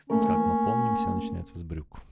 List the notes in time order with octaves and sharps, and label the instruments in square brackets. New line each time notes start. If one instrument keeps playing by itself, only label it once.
[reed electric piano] A3 A#3 A#4 [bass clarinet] C#4